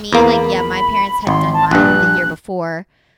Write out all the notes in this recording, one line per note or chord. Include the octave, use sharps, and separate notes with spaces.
E2 A#3 B5
G#1 C6
A5
A#1 G2 F#6